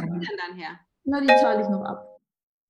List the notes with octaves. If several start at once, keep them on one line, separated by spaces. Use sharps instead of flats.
C5 D#5 G#5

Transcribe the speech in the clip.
du die denn dann her? Na, die zahle ich noch ab.